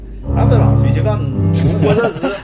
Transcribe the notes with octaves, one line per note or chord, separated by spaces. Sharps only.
C#2 A2
G2 E3